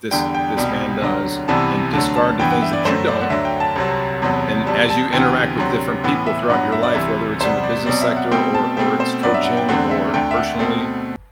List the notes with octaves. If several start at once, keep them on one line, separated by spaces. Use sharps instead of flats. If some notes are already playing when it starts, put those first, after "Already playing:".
E2 D3 G3 G5
G5
C2 B2 G3
D2 D3 F#3
C2 C3 E3 G3 B3 A5
D2 D3 F#3 A3 A5
A5
G2 E3 B3 G5
F#5
E5
D5
F#2 F#3 A3 C5
D5
F#5
D2 D3 F#3 E5
G5
A5
C2 C3 F#3
E2 C3 F#3 B3
E2 C3 G3 A5
A5
D2 C3 E3 B3 G5
D2 C3 F#3
A2 E3 B3 F#5
E5
G2 F#3 B3 F#5
E5
D5
C2 C3 E3 E5
E2 C3 G3 B3 C5
D5
B2 F#3 C4 D5
E5
F#5
B2 A3 C4 G5
A5
B2 A3 C4 G5
C5
G2 F#3 B3 D5
E5
F#5
G5
E2 D3 A3 C4 F#5
E5
D2 D3 A3 G5
E5
F#5
B2 A3 C4